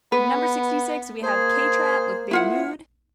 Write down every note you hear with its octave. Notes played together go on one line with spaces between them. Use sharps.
B3 B4
A#3 G#4 C5
E4 F4 F#5